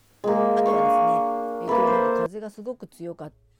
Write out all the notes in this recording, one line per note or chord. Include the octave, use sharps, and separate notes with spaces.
G#3 A#3
D4 F5 C#6
A#3 A4 B4 E5
C5